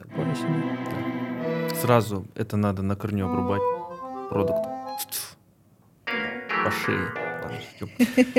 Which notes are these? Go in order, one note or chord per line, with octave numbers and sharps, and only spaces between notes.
B2 F3 G3 C4 E4
E3 A#3 D4 B4 E5
B3
B4
B4
F3
C5
C4
G4
E3
A3
C4
G#5
A#3 C#4 F#4 A#4 B4 F5
E3 F#3 A3 G4 G#4 A#4
G#3 A#3 B3
A#1 E2 D4